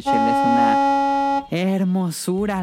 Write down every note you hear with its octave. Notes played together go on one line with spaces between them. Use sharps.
C#4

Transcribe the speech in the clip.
Shell es una hermosura.